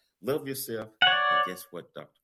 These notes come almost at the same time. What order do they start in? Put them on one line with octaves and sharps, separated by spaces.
F#5 C#5 D5